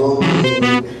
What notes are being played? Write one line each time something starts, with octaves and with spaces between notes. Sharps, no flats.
E3 F#3
C5
B3